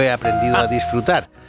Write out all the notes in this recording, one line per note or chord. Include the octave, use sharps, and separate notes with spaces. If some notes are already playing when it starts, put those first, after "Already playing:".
E2 F5